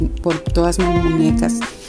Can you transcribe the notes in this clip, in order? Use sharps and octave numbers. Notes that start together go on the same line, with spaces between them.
F4
A#3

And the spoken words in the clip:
por todas mis muñecas